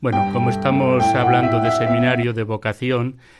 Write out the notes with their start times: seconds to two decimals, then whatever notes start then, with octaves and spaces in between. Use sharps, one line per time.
0.12 G2 G5
0.42 A3
0.71 A3
1.00 A2 G5
1.21 F#5
1.29 A2
1.43 E5
1.57 A2
1.65 E5
1.86 B3 E5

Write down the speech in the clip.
Bueno, como estamos hablando de seminario, de vocación,